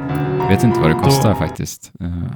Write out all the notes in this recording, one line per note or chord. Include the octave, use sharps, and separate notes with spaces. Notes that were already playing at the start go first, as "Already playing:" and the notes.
Already playing: E1 C#3
D2
F#3
C2 A#5
F3
A#2 B5
C2 A#5
E1 G#5
C3
A#5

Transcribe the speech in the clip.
Vet inte vad det Då- kostar faktiskt annars.